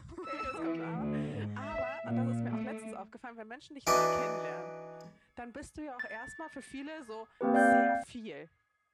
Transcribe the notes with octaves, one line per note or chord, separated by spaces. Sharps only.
E6
E3
D2
G#2
E5
A#2
A3
E3 D4 D#4 F#4 D5 E5
A6
A#3 C4 G4 B4
D5 F5 G5 G6